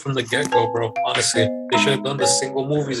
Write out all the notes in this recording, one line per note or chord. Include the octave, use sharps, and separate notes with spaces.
C4
B4 G#5 A5
F5
B3 C5 D#5
G#3 D#4 E5 A#5
B4 C#5 G#5